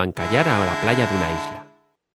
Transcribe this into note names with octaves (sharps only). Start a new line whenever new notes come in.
D3 G#3 E4